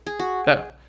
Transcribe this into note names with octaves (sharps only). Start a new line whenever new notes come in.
G#4
F#4